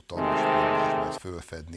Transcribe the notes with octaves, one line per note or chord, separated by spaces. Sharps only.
C3 D#3 G#3 A3 C4 G#4